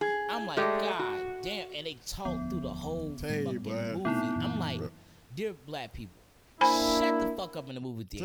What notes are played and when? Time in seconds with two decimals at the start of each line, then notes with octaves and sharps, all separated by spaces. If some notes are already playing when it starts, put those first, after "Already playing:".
0.01 G#4
0.57 G#3 A3 G4 A4 D5 D#5
0.99 F#4
2.25 E1 D2 F3 B3
3.29 A2 G3
4.05 B2 A3 B3 C4 D#4 E4
4.36 F#2 A#2 E3
6.61 A#3 D4 E4 C5 G#5 B5